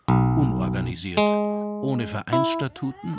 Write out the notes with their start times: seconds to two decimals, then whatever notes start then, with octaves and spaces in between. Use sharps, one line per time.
0.08 B1
1.17 G#3
2.33 E4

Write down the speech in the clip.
Unorganisiert, ohne Vereinsstatuten